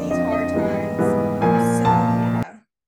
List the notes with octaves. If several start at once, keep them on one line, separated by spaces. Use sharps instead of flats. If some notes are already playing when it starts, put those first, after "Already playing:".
Already playing: F2 D3 F3 D5 D#5
F2 D3 F3 D#5
D#5
G#2 E3 G3 B3
G#2 E3 G3 B3
A#2 F3 A#3 G#5
A#2 F3 A#3 A5